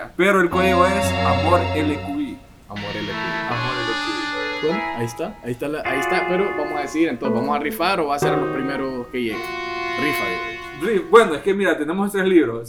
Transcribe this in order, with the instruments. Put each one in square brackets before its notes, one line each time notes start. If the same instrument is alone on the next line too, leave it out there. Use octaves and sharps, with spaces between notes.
[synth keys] F2 [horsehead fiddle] C#5 [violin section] F5 A#5 E6
[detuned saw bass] F#2
[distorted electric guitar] E3 A#4
[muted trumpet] A3 [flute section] E4 A5
[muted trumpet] D4 [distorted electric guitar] G#4 [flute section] C#5 C6 C#6
[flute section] D#6
A4 B4 C#5
E4 G#5 A#5
[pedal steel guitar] F4 F#4 G#4 D5
[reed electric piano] A3 B4
[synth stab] D#3 G4 C5 [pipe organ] D#4 [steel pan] F#4
[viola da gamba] F4 F#4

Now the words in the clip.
Vaya, pero el código es Amor LQI. Amor LQI. Amor LQI. Bueno, ahí está, ahí está, la- ahí está. Pero vamos a decir, entonces, ¿vamos a rifar o va a ser a los primeros que lleguen? Rifa, digo yo. Bueno, es que mira, tenemos tres libros.